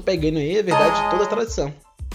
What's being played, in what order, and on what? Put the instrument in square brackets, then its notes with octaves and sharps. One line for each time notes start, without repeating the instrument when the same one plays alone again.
[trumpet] G#3 [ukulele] C#5 A5 A#5 [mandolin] D#5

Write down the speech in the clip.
pegando aí a verdade de toda a tradição.